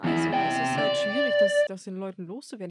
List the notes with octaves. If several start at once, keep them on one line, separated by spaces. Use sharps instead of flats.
E2 E4
C3 G5
D5